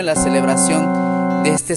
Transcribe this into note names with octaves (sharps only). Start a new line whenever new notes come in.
F#3 C4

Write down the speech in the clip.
en la celebración de este